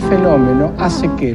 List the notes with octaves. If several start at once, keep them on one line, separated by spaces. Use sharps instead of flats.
C3 E3 G#3 C4 E4 G4
F2 E3 G#3 F4
E4
C4
C#4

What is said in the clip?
fenómeno hace que